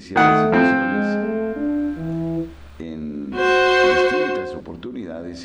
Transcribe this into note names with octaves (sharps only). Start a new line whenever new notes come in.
D#3 A3 F#5
F3 C4
G#3
A3
D4
E3
F#4 C5